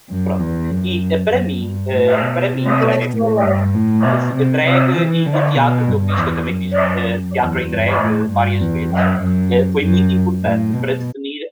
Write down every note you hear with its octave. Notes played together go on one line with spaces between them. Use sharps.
F#2
E2
F#2
F#2
G2
A2
B2
C3
B2
A2
G2
A2
B2
C3
C3
E3
D3
B2
G2
E2
F#2
E2
G2
A2
G2
E2
F#2
F#2
F#2
A2
B2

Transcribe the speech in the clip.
Pronto. E eh, para mim, eh, para mim, para drag e o teatro que eu fiz, que eu também fiz uh, teatro em drag várias vezes, uh, foi muito importante para definir